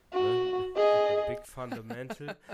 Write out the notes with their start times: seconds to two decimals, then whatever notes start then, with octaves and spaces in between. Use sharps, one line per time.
0.13 F#4
0.76 G#4 D#5